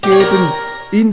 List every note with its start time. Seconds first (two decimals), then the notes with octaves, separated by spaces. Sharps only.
0.03 G4
0.12 C#5
0.20 A#4